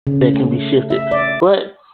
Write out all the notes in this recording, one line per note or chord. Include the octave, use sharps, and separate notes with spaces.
C#3
A3
E5
D5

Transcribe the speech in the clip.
that can be shifted. But